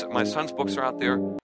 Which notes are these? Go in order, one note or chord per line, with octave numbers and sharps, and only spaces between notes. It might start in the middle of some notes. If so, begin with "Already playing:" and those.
Already playing: G#3 C4 F4 C5 D#5
G#2
G2 F3 G#3 D4
G2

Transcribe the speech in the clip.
my son's books are out there.